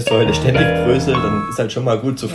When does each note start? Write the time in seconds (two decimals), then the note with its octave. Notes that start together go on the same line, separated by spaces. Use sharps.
0.07 C#5 A#5
0.26 D#2
0.55 E1 A#4 B4 D5 F5 G#6
1.15 C#6 E6